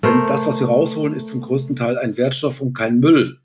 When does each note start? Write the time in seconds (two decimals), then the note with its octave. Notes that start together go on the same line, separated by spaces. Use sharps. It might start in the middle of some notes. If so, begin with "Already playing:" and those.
0.03 A3 A#4 C5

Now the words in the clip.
Denn das, was wir rausholen, ist zum größten Teil ein Wertstoff und kein Müll.